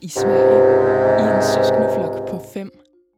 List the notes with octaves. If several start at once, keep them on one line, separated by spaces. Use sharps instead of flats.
C#2 G#2 C3